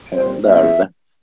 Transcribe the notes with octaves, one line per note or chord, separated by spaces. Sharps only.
A#2 G3 C4 C5
A#2 G3 A#3 C#4 E5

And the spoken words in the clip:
Eh, det är det.